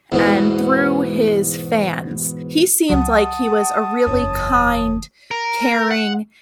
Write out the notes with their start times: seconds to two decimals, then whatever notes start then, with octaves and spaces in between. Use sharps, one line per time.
0.12 E2 G#2 B2
2.90 C#2 F#3 F#5 A5 D#6
4.06 F#1 E2 C#5
5.31 A#4
5.91 F#5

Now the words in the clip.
and through his fans, he seemed like he was a really kind, caring,